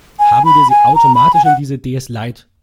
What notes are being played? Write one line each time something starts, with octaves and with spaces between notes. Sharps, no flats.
G#5
B5
G#5
A#5
B5
G#5
F#5